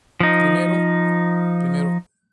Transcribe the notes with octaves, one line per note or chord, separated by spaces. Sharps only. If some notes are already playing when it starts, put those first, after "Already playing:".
F3 D#4